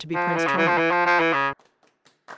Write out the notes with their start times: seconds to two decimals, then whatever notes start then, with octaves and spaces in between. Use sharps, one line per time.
0.15 F3
0.36 E3
0.47 C#3
0.57 E3
0.68 F3
0.77 E3
0.91 F3
1.06 F3
1.19 E3
1.33 C#3